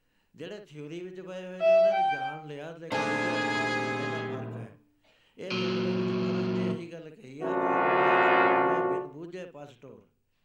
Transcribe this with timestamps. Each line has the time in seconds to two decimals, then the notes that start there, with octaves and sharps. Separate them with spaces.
1.61 E5
1.92 G5
2.92 A#2 D#3 A3 D4 G4 G#4 C5
5.51 A#2 F#3
7.42 A1 F#2 C3 D4 F4 F#4